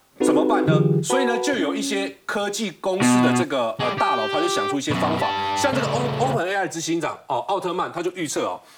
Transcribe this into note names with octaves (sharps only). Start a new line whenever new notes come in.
C4 D#4 F#4 G4 A4 B4
D3 E3 F#3 F4 G4 G#4
F#4 B4 F#5 A5 B5
C#4
B2
G#3 G4
G4
F#2 B2
G4 A5
C#3 A3